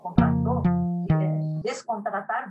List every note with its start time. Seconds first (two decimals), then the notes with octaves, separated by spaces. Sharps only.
0.18 F2 C#3 F3 A#3
0.64 F3
1.10 D#3